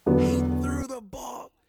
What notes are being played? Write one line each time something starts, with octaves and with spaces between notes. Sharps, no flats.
E2 D3 F#3 B3